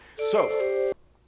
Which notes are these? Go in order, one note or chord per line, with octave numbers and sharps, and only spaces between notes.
A4 D5
C5
D5
A4
G4 C5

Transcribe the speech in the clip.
So,